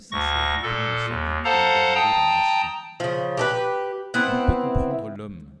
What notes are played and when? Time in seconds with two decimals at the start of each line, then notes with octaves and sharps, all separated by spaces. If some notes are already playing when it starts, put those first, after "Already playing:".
0.12 D2 C#6 A#6
0.63 A#2 A4
1.09 D#2
1.44 A4 C5 F5 F#5 A5 A#5
1.95 G5 A5 A#5 D#6
3.00 C#3 F3
3.37 G4 A4 B4
4.14 B3 C4 E4 F#5